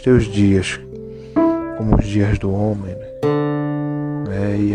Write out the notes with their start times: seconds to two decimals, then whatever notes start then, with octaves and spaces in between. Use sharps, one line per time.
1.36 E4
3.23 D3